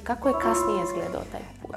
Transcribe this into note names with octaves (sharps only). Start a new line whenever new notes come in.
C#5
E4
F4